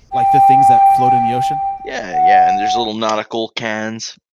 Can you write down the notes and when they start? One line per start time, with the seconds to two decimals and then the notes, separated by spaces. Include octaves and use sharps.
0.12 G5
2.13 F#5